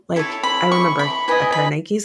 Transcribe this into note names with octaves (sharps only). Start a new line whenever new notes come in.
E4 A4 C#5
B5
C#6
B5
E4 B4 D#5 G#5
B5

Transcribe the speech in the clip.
Like i remember a pair of nikes